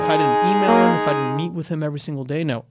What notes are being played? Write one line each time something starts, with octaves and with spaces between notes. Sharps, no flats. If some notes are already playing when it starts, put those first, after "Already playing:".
Already playing: G#3 D#4 G#4
A#3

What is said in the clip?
If I didn't email him, if I didn't meet with him every single day, no.